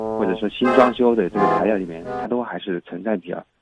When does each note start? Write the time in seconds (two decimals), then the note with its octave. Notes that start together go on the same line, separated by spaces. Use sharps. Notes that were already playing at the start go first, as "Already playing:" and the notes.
Already playing: A2
0.63 B2 A3 C4 G#4 C5
1.33 G#2 C3 E3 B3 F4
2.03 C3 G#3 B3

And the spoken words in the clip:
或者说新装修的这个材料里面，它都还是存在比较